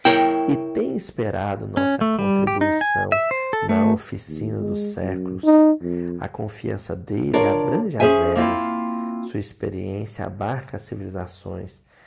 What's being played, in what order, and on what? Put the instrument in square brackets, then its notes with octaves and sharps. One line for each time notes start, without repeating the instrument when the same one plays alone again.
[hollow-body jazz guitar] E4 A#4 C#5 [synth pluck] G5
[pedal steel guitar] C#4
A3
G3
G4
D#4
G#5
E5
C5
A4
A3
[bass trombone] D#2
G#3
F#2
D#4
F2
[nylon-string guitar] D4 F4 A#4 C#5 D5
C#4 G#4 C5 E5 G#5
A#3 C4 E4 F4